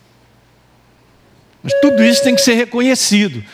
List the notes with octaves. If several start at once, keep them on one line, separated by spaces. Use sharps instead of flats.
C#5